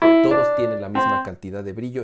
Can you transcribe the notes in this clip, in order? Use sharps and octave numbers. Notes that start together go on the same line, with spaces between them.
E4
D4
C4